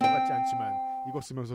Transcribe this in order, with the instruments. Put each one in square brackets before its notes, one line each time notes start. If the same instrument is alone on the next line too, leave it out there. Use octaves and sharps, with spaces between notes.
[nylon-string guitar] C4 G5